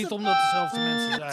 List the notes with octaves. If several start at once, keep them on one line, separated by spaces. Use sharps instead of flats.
G5 E6
A#3 A6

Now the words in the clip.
niet omdat dezelfde mensen Dat zijn.